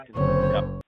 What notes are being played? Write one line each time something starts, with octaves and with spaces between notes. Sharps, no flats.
F#1 D3 C4 C5 C#5